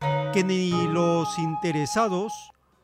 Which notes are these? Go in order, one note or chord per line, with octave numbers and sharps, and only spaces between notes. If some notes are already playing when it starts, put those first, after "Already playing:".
D3 D#4 B4 C#5 F5 A#5
B2 F#3 D4 G#4 D#5 G#5